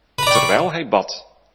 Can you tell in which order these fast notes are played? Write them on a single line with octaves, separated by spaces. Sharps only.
B4 A#5 D5 G5 C#6